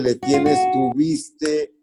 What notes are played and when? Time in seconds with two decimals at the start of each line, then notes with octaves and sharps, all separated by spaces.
0.23 F#4
0.34 F4
0.46 F#4